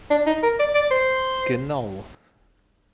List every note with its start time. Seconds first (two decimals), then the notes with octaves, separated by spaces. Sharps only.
0.11 D4
0.27 D#4
0.43 A#4
0.59 D5
0.75 D5
0.91 C5